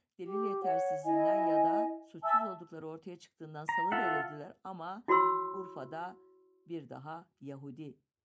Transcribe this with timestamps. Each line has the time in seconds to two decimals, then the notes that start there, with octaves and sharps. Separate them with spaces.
0.24 G4
0.62 C#5 F#5
1.05 E4 D#5 G#5
2.23 E5 G#5 A5 E6
3.69 A#5
3.92 F4 A4 E5 F#5
5.08 E4 F#4 C#5 B5 C6 E6